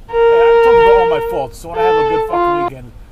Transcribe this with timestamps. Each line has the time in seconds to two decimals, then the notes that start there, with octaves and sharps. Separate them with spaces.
0.12 A#4
1.76 A4
2.31 F4